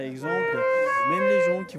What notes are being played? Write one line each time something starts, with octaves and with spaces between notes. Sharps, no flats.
A#4
C5
C#5
C5